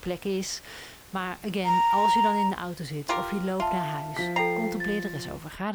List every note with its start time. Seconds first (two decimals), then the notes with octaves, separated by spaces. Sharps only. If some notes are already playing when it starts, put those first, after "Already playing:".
1.65 A#5
3.09 F4 G4 A#4
3.60 F4 E5 A5
4.17 F3 B6
4.36 A4 G5 A#5 C7
4.80 A6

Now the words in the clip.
plek is. Maar again, als je dan in de auto zit of je loopt naar huis, contempleer er eens over. Ga